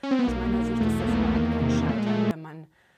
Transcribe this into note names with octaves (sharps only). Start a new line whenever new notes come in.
C#4
C4
B3
B1 A#3
B1
E2 A3
A#3
E2 B3
D#3 A#3
C3
A#2 A3
G#3
A3
A#2